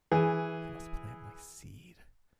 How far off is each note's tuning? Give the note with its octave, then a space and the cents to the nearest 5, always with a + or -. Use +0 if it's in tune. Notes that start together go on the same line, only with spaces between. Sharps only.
E3 +0 G#4 +0